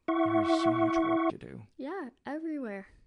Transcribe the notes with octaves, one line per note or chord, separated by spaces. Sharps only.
E4 E5 F#5 C#6